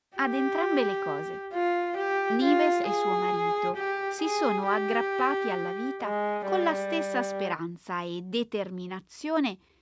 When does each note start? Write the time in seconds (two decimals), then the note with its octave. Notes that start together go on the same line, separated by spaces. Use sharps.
0.18 G4
1.53 F4
1.97 G4
2.43 F4
2.87 G#4
3.76 G4
4.21 G#4
4.67 G4
6.02 G#3
6.47 G3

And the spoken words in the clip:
Ad entrambe le cose. Nives e suo marito si sono aggrappati alla vita con la stessa speranza e determinazione